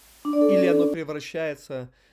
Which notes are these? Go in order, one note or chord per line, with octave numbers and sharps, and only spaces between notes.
D4
D5
A4
C#4